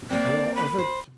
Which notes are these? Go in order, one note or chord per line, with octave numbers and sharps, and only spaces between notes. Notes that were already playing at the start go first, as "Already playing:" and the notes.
A#3 C4 D5
B5
C5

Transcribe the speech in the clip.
Alors en fait,